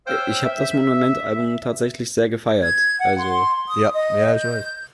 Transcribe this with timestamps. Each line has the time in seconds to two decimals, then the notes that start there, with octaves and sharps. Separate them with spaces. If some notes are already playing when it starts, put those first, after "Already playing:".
0.06 C5 C#5 F5 G5 E6
0.45 E5
2.62 G#6
3.01 F#5
3.19 C6
3.68 D#6
3.94 D#5
4.36 G6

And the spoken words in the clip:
Ich habe das Monument-Album tatsächlich sehr gefeiert. Also, Ja, ja, ich weiß.